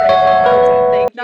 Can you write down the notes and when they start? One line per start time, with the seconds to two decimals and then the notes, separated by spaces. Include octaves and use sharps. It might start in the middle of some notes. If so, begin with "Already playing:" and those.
Already playing: E5 F#5
0.09 C#5
0.27 C#5
0.46 B4